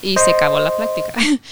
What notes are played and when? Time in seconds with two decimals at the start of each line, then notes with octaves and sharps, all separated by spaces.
0.16 C5 D#5